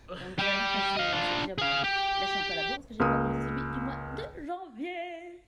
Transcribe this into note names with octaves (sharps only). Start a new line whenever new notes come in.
G3 G4
D#5 F5
D4 F4
G#4 F5
G4
C#2 A#3 D#6